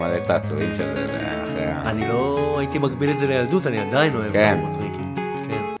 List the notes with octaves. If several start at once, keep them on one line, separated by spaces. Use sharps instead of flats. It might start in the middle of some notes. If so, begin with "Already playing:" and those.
Already playing: B3 C#5
G#2
G#2
G#2
G#3 D#4
G#3 C#4
A2 C#4
C#4
E3
D#4
A3
C#3
E2
A3
C#3 F#4
E2
E2 G#4
C#3
D#3
F#2
D#3 G#4
F#2
C#3
C#3
B3 A4
G#3
F#2
D#3
D#3 G#4
F#2
F#3
C#3
F#3 G#4
C#3
A3 G#4